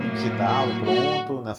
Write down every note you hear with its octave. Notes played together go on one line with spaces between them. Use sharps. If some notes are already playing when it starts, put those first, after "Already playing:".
Already playing: A2 F#3 A#3
F#4
F#4